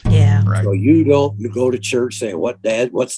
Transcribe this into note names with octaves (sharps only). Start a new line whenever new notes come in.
G#2 F#3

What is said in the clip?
yeah right, So you don't go to church saying, "What dad? What's